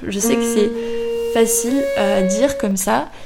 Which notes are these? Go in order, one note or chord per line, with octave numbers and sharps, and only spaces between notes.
A#3
A#4
C#5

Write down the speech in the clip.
Je sais que c'est facile à dire comme ça,